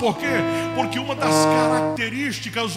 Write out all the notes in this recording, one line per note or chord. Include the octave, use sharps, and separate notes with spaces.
E4
D#3